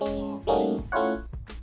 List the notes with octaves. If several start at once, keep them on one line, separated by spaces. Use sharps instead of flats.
G#3 C#4
G3 A3 A#3 C#4 D#4 F#4
A3 C#4 E4 F4 C#5 F#5